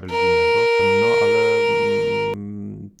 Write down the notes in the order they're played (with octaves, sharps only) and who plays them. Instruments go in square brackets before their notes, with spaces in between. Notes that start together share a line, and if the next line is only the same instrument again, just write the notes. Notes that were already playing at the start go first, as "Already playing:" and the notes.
[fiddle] A#4